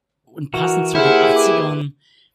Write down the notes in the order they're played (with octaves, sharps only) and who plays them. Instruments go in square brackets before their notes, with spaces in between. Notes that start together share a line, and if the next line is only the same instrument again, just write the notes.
[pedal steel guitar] E3 F#4 A#4
[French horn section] A#3 G4 G#4 [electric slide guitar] E4 [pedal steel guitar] C5 F#5 F6
[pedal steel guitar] B4 D6